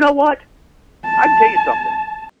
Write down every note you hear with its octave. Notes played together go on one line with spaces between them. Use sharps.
A5